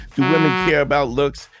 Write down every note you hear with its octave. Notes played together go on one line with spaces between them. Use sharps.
F#3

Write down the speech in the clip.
Do women care about looks?